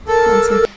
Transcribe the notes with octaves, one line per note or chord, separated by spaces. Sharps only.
A4 A#4
A4